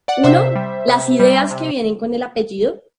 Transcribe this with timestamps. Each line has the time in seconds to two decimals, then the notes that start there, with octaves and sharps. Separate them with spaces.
0.08 D5 F#5
0.24 C3 C5 E5
0.56 G3
0.88 C3
1.20 G3
1.51 C3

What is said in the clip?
Uno, las ideas que vienen con el apellido,